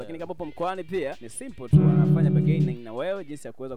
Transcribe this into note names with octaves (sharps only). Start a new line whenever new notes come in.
D3 D#3 F#3